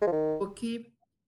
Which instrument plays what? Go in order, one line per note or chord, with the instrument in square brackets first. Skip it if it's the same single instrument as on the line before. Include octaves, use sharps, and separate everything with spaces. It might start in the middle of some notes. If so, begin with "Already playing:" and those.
[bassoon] G#3
F3
D#3